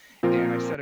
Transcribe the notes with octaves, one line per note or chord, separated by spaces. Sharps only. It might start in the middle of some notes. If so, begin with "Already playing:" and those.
A#2 F3 C4 F4 A#4